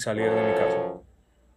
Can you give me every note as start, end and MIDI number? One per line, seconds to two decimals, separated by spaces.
0.17 0.96 42
0.17 0.96 53
0.17 0.96 69
0.17 0.96 73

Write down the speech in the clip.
salir de mi casa.